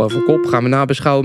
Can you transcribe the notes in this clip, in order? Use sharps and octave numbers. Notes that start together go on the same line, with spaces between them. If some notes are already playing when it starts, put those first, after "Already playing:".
F4